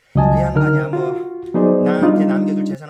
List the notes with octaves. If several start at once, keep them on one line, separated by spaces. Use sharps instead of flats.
C#2 F#3 D#5 G#5 A5
D3 D#4 A#4 F6
F4 F#4
F#3 B3 D#4 G#4 C5 D5
G3 D4 D#4 F4